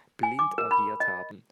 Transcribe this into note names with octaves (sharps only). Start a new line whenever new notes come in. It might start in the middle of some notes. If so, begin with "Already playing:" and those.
G#5
D6
A#4
B5
D#5